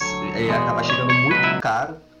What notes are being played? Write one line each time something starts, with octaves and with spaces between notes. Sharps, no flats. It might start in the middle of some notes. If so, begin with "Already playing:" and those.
Already playing: D2 D3 F#3 C#5
E2 B2 G#3
C#5
C#5
C#2 B2 F#3 B4
E4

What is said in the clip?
é, acabar chegando muito caro